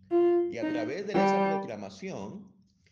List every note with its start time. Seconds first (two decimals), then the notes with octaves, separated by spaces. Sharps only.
0.11 F4
0.62 D#4
1.14 G3